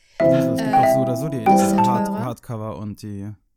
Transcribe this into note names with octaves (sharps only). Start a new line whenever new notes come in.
E3 C4 E4 C5 E5
G5
E5
G3 E4 C5 G5
A5